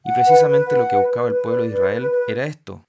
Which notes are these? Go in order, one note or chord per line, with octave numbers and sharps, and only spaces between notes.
F#5
B4
B4
F#5
B4
B4
B4
D5
B4
B4
B4